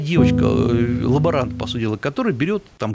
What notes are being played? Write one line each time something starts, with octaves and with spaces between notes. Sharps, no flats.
D#2 G#2 B3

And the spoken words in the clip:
девочка, лаборант, по сути дела, который берет там